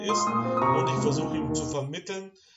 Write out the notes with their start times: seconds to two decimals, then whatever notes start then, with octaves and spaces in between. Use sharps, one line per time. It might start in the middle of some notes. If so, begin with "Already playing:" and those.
Already playing: G#3
0.09 F4 C6 D#6
0.26 A#2 C6 D#6
0.45 C4
0.57 D#6
0.61 C3 A#5 C#6
0.79 C3
0.96 C#2
1.13 D#3
1.31 D#2
1.49 D#3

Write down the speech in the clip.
ist und ich versuche ihm zu vermitteln,